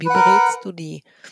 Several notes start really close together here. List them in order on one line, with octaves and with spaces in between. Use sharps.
B4 F#5 A#4